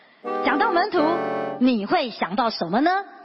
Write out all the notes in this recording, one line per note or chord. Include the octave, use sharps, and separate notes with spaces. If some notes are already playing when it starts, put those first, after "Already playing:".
G#3 B3 D#4 G4
C#3 F#3 A3 D4 G4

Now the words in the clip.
讲到门徒，你会想到什么呢？